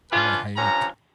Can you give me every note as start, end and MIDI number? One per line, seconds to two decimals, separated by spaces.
0.12 0.39 61
0.12 0.39 62
0.12 0.39 65
0.12 0.39 68
0.12 0.39 71
0.56 0.86 43
0.56 0.86 53
0.56 0.86 61
0.56 0.86 82